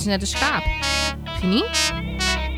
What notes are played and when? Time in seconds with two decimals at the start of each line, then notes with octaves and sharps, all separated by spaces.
0.35 B3 D#4
0.44 E4
0.55 D#4
0.82 C#4
1.28 E4
1.43 E4
1.74 D#4
2.19 F#4
2.28 E4
2.37 D#4